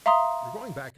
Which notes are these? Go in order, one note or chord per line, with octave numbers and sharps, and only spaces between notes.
E5 F5 A#5 C6 D#6